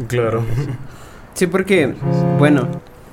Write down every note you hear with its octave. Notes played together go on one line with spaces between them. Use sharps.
C#3 F3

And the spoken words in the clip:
Claro. Sí, porque, bueno,